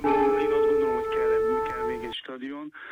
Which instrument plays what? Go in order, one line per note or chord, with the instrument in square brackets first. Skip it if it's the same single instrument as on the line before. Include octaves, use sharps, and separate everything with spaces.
[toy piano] D4 G#4 A5 [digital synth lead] A4